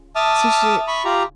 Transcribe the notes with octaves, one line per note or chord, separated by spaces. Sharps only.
E5 A5 D6 D#6 F6
B5 C#6
F4 G4 A#5